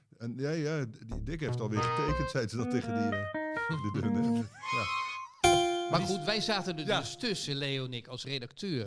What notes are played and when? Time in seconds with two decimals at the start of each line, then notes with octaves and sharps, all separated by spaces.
1.11 D1
1.48 B2
1.77 B2 A#4 D#6
2.08 B1 C5
2.59 B3
2.84 A#3
3.12 D#5
3.34 D#4
3.57 A#4
3.74 C6
4.03 A#3
4.63 C6 C#6 D#6
5.44 F4 G5